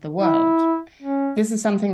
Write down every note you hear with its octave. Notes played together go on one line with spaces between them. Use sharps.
E4
C#4